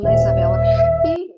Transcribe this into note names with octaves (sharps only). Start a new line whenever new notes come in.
D#1 E5